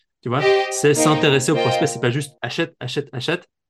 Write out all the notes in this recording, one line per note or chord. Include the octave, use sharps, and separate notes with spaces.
G4 C5 D#5 G5
A#3 D#4 C5 G5
A#3 F4 C5 D#5 G5